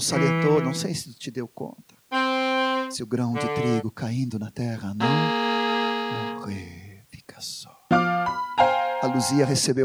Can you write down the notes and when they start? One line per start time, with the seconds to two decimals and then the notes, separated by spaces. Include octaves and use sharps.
0.11 E3
2.13 C4
3.35 D3
5.00 A#3 G#4
7.91 F3 F5 D6 F6
8.26 B5
8.58 C5 F5 G5 G#5 A#5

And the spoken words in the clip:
salientou, não sei se te deu conta, se o grão de trigo caindo na terra não morrer, fica só. A Luzia recebeu